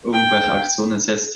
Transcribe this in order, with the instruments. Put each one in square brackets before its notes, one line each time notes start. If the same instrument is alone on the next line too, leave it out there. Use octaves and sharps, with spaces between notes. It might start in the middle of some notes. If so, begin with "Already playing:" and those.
[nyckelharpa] G5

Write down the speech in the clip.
irgendwelche Aktionen setzt,